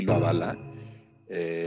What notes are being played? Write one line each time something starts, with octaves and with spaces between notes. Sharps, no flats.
A2 C#3 D#7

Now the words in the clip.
lo avala,